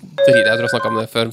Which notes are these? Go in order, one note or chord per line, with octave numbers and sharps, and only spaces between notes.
C#5
G6
G6
F#6
C6